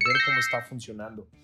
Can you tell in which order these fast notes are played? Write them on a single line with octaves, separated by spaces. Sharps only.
C#7 E6 C7 G6 A#6